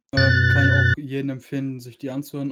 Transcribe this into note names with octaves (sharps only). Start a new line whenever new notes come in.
F#2 B2 F#6 A6